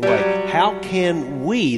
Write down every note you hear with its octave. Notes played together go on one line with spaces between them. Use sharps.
F#3 G3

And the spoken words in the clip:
way. How can we,